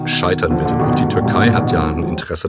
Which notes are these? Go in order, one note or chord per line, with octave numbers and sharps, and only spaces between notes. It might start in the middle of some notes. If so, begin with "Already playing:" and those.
Already playing: B2 D#3
D3 F3
A#2 D3
B2 D#3
G#2
A#2
G#2 B2
A#2 D3
B2 D#3
D#3 F#3
F3 G#3